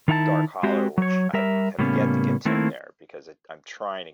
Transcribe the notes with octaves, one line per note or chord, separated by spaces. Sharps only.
D#3 D#4 E4 F5 A5
G#3 C4 F#4 G4
F#3 C#5
G3 A#4 E5
A2 C#3 G3 A#3 B3 C#4
D#3 A3 A#3 C4 E4